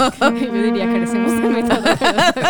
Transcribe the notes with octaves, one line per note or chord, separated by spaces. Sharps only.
A#3
A#3
A#3
A#3